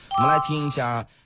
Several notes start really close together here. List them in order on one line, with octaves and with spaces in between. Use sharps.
G5 D6 E6 C6